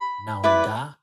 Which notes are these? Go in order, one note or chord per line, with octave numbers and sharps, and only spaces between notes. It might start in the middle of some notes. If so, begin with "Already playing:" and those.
Already playing: B5
E4 B4 D5